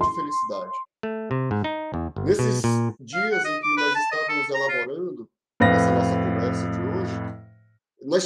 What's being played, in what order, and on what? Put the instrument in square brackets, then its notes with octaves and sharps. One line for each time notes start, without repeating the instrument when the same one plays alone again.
[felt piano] C6
[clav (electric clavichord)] A3
C3
G#2
D#4
E2
G1
B2
A#2
[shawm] F5
F#5
D#5
D6
B4
A5
D#5
A4
A#5
F4
[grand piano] F2 A2 B4 F5 A#6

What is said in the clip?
de felicidade. Nesses dias em que nós estávamos elaborando essa nossa conversa de hoje, nós